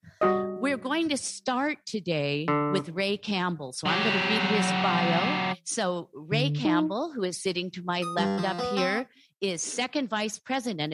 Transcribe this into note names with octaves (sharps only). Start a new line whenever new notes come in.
G3 F#4 D#5
D3
F#3 G4
D3
D#4
D#6
G2
F3
B3
C4